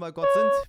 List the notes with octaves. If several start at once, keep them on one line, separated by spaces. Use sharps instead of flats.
C#5